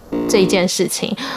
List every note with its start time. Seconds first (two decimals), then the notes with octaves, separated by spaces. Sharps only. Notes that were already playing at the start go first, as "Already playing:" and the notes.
0.12 A#1